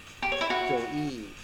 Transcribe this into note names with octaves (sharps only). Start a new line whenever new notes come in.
G4
C#5
E4
F#4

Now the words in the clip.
โจอี้